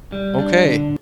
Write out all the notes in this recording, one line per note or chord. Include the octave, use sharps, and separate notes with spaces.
G3
D4
D3